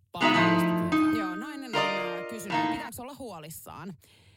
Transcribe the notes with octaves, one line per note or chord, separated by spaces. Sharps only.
G#3 B3 D#4 F#4 B4 E5
F3 A3 D#4 E4
D#4
F4 A#4 D5 D#5
A2 A#3 D#4